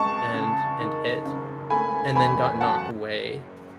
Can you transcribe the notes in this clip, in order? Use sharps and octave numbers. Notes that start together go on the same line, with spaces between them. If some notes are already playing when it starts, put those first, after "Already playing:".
Already playing: C#2 G#3 A5 C#6
C#3
D#3
F#1
A3 G#5 B5
E2 G#5 B5
F#3 F#5 A5